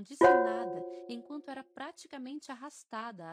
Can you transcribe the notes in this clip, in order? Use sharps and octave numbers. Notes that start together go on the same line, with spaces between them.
F4 F#4 C5 C#5 F#5